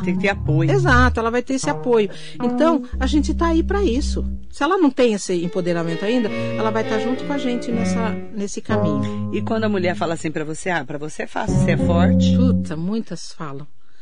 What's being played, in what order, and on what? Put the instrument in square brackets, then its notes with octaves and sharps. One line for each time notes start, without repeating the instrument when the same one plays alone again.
[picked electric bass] F#3
G#3
D1
C#3
D#2
[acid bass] D#3
B3
[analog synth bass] C2
C2
[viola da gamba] A4
D#4 G#4 A#4
A#2 A#3 C#5
C4 A4 A#4
F3 D4 G#4
F#2 F#3 G#3
[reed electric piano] G#2 G#3
[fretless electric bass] C2 C#3 F#3
F#2 F#3 C4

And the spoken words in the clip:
Tem que ter apoio. Exato, ela vai ter esse apoio. Então, a gente está aí para isso. Se ela não tem esse empoderamento ainda, ela vai estar tá junto com a gente nessa, nesse caminho. E quando a mulher fala assim para você, ah, para você é fácil, você é forte? Puta, muitas falam.